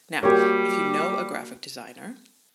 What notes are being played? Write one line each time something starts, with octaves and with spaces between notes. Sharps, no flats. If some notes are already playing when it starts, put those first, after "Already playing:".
G3 A#3 F#4 G4 C#5